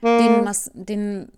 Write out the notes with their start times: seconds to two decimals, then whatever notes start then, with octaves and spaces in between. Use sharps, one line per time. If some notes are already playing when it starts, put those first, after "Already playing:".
0.05 A#3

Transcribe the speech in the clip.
denen, denen